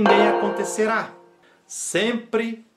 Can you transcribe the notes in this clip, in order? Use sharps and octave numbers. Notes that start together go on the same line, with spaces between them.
F3 A#4